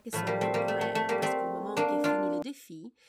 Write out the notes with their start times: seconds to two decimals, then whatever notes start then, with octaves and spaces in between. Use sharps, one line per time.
0.13 A2 F3 A3
0.27 G3 A#3
0.41 A3 C4
0.54 G3 A#3
0.68 A3
0.81 A3
0.95 A3
1.09 G3 A#3
1.22 A3 C4
1.77 A#3 D4
2.04 D4 F4